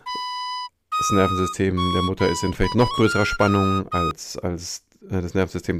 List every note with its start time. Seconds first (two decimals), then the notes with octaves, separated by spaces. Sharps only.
0.06 B5
0.92 D#6
1.77 C#6
2.19 B5
2.63 B5
2.78 B5
2.91 C#6
3.06 F6
3.39 F6
3.48 D#6
3.92 D#6